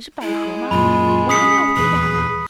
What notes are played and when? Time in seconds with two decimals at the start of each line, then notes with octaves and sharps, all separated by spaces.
0.22 G#3 E4
0.71 F#2 A#2 F4 B5
1.29 C#4 G#4 D#6 B6 C#7
1.77 D#1 E2 G#4 B4